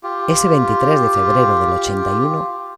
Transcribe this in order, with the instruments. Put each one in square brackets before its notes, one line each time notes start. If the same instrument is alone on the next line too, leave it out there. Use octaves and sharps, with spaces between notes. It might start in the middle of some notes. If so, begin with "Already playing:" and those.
[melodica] F4 G4